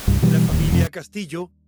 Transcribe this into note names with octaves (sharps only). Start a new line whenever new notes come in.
C2 G2
B2 E3 G3
D1 D#2
F2 C3